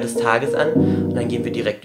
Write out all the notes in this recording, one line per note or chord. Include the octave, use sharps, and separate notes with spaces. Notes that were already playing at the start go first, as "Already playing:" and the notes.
Already playing: A#2 A#4
A#4
A#4
B4
A#4
G2 D#3 F#3 B3 D4